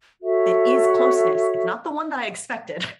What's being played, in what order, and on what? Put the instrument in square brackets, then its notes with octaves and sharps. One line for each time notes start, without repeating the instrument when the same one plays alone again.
[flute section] F#4 A4 C#5 E5